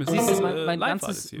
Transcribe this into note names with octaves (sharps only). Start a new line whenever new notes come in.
E3
A#3
G3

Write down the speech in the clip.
Es Siehst du, ist, mein, äh, mein, live alles ganzes, hier.